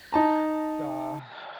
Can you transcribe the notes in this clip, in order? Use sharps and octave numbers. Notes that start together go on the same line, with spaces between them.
D#4 A5 A#5